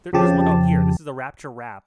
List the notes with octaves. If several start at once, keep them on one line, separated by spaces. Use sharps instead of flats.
F2 C#3 F3 G4 A5